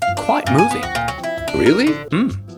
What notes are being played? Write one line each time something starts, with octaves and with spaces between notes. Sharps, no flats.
F5
D4
A#2
G#5
B3
F#4
A#2
F#3
E4
D4
A#4
D3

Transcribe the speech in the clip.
quite moving. Really? Hmm.